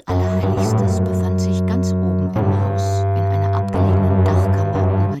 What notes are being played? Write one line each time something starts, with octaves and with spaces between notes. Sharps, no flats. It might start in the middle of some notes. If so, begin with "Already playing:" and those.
F#2
G2
G2
A2
G2
F#2
A2
G2
F#2
G2
F#2
G2
F#2
G2
F#2
G2
F#2
G2
G2
F#2
G2